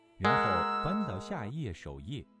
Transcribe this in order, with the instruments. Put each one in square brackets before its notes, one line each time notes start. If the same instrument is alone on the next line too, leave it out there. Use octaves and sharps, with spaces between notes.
[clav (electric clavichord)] G#3 [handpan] A#4 F#5 [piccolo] E6